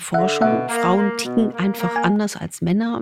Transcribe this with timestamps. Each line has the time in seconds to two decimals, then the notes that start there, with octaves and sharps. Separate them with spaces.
0.14 D3 E5 F#5
0.41 B2 E5 F#5
0.69 A#3
0.97 A#3
1.24 B2
1.52 A#3
1.79 A#3
1.96 G#5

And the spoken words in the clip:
Forschung, Frauen ticken einfach anders als Männer.